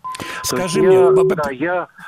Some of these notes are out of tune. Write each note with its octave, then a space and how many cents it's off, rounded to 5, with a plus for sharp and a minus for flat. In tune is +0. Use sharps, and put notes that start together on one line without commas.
C6 -40
F#4 +40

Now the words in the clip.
Скажи мне, я, да, я,